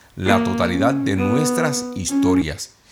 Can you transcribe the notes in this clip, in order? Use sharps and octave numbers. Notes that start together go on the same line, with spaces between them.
A#3
C#4
B3
C#4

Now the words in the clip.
la totalidad de nuestras historias